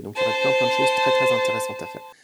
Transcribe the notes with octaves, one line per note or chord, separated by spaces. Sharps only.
C5 A5